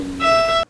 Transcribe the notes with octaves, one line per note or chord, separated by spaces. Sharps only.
E5